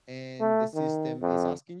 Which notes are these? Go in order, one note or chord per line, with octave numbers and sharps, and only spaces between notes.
A3
D#3
F2